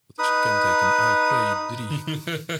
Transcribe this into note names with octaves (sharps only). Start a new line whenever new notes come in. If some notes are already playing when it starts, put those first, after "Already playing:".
D#4 B4 D#6